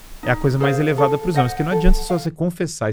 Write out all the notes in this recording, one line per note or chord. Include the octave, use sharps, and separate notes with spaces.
D#4
G#4 C5 F5
A4
C5 D#5 F#5
A4
F5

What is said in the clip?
É a coisa mais elevada para os homens, porque não adianta só você confessar e